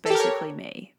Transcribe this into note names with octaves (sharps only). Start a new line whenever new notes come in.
G4 A4 A#4 C#5